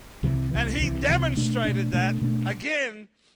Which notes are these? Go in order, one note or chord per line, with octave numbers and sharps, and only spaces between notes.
C2 C3 E3
C2 C3 E3
C2 C3 E3
C2 C3 E3
B2 A3 D4
B2 A3 D4
B2 A3 D4
B2 A3 D4